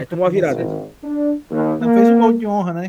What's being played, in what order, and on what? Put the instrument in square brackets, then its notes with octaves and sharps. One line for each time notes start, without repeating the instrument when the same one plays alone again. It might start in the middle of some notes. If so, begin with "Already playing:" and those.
[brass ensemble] G#1
D4
D#2
A#3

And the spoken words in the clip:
Aí tomou a virada. Fez. Não, fez o gol de honra, né?